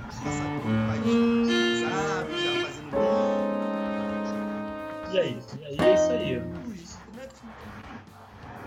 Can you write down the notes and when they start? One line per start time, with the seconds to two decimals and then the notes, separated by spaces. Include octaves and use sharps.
0.22 D3
0.62 A2
1.01 A#3
1.48 F4
1.91 D#3
2.28 F4
2.93 G#3 C4 C#4 D#4 A4 C#5
5.79 F2 D#4